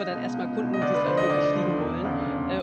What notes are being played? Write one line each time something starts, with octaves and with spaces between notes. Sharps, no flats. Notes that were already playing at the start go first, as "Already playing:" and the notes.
Already playing: C#2 D#5
B2 G#3
C#2
B2 G#3
D#5
D2 D5
B4
D3 F3 C5
D#5
D2 D5
D3 F3
E1
D2 C#3
E1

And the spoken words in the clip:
wir dann erstmal Kunden, die es auch wirklich fliegen wollen. Äh,